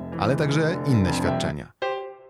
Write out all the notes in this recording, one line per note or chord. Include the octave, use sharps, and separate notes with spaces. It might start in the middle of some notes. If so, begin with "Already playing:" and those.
Already playing: F1 F2 E5
E3
F1
F1
D3
F1
F2
C2 E5 G5